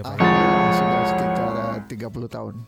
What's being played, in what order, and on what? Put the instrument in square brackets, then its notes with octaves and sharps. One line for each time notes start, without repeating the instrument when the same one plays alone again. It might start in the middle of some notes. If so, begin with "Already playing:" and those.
[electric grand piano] C2 G#3 A6 [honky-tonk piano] F2 [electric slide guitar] C#5 [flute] F#5